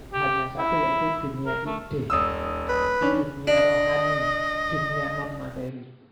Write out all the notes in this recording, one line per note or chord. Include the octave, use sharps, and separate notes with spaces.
G4
E4
A#4
A3
D#1 D#6 E6
B4
D#3 C#4 D4
D4 D#5